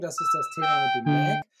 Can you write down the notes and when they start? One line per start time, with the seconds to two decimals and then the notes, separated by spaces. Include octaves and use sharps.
0.18 E6
0.63 G5
1.06 D3 G5